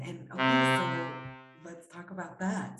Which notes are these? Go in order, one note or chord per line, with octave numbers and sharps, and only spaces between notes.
C3